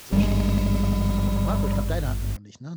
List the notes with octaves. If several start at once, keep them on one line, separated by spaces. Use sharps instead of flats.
G#1 G2 G3 G#3